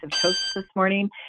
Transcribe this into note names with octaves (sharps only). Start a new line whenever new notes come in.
G6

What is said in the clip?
of toast this morning.